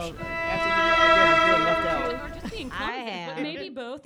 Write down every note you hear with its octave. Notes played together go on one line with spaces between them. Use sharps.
E4 E5